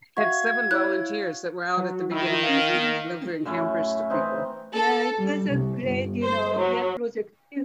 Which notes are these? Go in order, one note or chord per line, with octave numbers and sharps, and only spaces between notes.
F#4 E5 F5 C#6 G#6
E4 C#5 F#6
F#3
D#3 E4
F5
F#2 A2 C#4 E4
E3 C4 D#4
A4
G3
C2
G1
C5
F#3